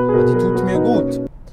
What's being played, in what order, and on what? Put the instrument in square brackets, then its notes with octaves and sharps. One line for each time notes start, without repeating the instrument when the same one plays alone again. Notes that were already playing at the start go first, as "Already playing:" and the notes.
Already playing: [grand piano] B2 B3 B4
G#4
B2 A#4
F#3 A#4
B3 F#4
B2 D#4
A#3 C#4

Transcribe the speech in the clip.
weil die tut mir gut.